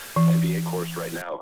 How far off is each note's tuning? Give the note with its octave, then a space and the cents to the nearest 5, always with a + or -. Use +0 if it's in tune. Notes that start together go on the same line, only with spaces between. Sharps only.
E3 +20